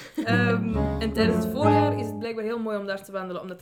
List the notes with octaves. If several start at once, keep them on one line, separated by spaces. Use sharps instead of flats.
A2 F#3 B3
D2 C#3 G#3
F#2 F3 A3
G#2 G#3 D4 G#4